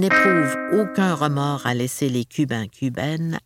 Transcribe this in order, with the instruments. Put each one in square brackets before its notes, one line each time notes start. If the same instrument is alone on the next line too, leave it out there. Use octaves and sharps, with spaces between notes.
[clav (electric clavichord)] C4 D#4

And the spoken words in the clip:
n'éprouve aucun remords à laisser les Cubains cubaines